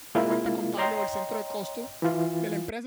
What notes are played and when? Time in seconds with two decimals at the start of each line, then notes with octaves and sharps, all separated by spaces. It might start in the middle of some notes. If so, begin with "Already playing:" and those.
0.15 C3 G#3 A#3 E4 F4
0.77 C#5 D#5 G5 A#5 C6
2.02 E3 F4